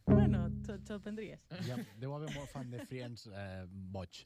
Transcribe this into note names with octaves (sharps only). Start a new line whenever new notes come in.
C2 F#2 C3 G#3